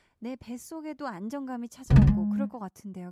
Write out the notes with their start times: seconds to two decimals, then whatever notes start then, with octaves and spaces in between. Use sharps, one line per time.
1.90 C#3
1.96 G#3
2.02 D3
2.07 G#3